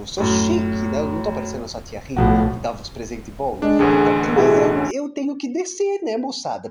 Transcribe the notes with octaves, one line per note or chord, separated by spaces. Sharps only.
F#2 A2
B1 A2 F3 F#4
G#3 D4
A1 D2 D3 G#4
B2 E4 G4 G#4
C#4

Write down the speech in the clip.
Eu sou chique, né? Eu não tô parecendo a sua tia rica, que dava os presentes bons, né? Então, mas eu, eu tenho que descer, né, moçada?